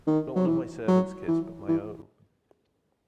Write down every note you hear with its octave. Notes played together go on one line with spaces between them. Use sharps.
D#3
F#3
E3
F#3
E3
E3